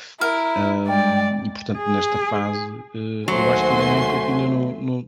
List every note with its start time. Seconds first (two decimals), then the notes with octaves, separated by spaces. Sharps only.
0.21 E4 A#4
0.88 G#3 D5 G5
1.77 G#4
3.28 D#2 F#3 A3 F#4 C5 G#5 C6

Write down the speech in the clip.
Um, e, portanto, nesta fase, uh, eu acho que ainda não, porque ainda não, não,